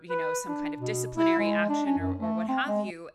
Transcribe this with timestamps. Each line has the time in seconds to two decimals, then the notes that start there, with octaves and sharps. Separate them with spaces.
0.10 B4
0.48 D4
0.78 B2
1.16 E4
1.39 G#3
1.69 D4
1.86 C#4
1.98 F#2
2.20 A3
2.48 C4
2.68 G#3